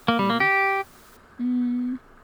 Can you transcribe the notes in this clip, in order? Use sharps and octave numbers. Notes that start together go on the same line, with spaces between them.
A#3
G3
A#3
G4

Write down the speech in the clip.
Mm-hmm. Mm,